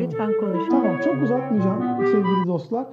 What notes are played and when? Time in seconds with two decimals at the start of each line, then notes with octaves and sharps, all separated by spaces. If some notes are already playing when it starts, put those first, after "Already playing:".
0.10 A4
0.26 A4
0.39 G3
0.53 E4
0.70 B3
0.84 C#5
1.12 C#3
1.33 C4
1.55 A#2
1.78 B3
1.98 G4
2.24 B5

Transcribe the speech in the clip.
Lütfen konuş. Tamam çok uzatmayacağım sevgili dostlar.